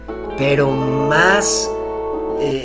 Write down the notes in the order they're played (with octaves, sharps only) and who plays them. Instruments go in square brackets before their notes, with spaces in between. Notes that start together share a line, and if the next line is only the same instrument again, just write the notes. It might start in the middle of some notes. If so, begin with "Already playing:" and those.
Already playing: [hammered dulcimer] B4
A2
G#3
A2
G#3
A3
D#5
A2 C#5
A2 D#5
F#3 C#5
A3
A2
C#5
A2 B4
F#3
A3
A2 D#4
A2